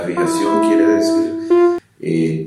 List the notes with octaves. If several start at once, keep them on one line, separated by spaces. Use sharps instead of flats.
F4
E4
E4
F4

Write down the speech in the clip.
fijación quiere decir eh,